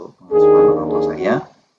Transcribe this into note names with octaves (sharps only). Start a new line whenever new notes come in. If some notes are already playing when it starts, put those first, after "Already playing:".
D#2 D#3 A#3 D4 G#4
G#4
F#4